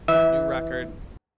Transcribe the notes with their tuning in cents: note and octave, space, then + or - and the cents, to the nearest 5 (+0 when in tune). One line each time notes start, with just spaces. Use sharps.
E3 +0 E5 -25